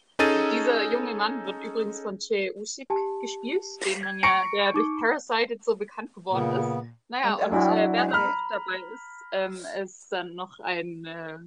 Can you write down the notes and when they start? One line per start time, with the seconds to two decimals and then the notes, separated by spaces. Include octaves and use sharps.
0.19 C#4 D#4 G#4 A4 A6 D#7
2.90 G4 G#5 A5
4.03 G#6
4.23 G#5 A#5 C#6 A#6 C#7 D7
4.74 D#4 D6
6.32 A#2 C#3 B3
7.50 F#3 D4 E4 F#4
8.13 A#5 B5 F6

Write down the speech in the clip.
Dieser junge Mann wird übrigens von Che Usyk gespielt, den man ja, der durch Parasite jetzt so bekannt geworden ist. Naja, und, und äh, wer dann noch dabei ist, ähm, ist dann noch ein, äh,